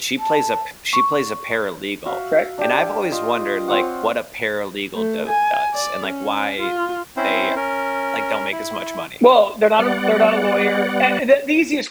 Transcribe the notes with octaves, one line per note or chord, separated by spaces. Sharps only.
A5
C#6
F#4 E5 F5
D4 G4
F4 D#5
C4 F4 C#5 F#5
A3
G#5
D5
C#4
F4
C4 C#4 E4 C5
C#4 A#4
E4
G3 B3 D5 F#5